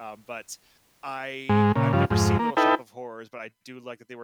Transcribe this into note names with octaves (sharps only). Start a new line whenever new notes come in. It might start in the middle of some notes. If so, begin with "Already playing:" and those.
G#2 G#3
A#2 C#3
G2 C#3 F3
F2 G#2
A#3
D#4 E4 A4 B4 G5